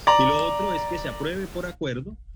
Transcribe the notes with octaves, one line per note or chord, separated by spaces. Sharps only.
D5 A#5